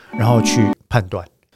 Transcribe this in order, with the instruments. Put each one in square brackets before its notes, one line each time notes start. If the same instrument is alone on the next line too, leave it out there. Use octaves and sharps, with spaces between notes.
[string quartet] G#3 B3 D4 F#4 [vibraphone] A3
[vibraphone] A3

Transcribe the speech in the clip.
然后去判断。